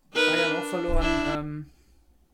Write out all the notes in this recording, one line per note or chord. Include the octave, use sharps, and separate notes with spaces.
D#4 A#4 B4
D4
D4 E4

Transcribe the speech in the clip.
Bayern auch verloren. Ähm,